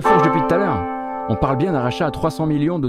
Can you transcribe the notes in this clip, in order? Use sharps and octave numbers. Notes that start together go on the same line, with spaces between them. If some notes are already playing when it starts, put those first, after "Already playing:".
C4 A4 D5